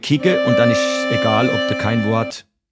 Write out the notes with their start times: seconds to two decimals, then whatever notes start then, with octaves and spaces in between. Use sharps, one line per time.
0.18 C4 D5